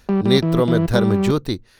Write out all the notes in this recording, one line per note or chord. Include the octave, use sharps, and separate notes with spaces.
G3
G3
E3
E3
G3